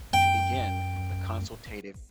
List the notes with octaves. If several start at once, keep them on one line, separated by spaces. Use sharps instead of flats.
F#2 G5